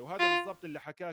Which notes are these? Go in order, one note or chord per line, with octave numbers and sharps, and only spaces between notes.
F4